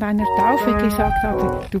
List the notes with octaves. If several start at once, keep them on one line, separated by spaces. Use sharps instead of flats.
F#2 A#5
G#3
G5
F#1 B2 D3 F#3 C4 F#4